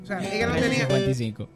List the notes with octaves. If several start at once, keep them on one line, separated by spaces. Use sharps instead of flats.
G3 G5
F2
C4
C5
C3
G3 D5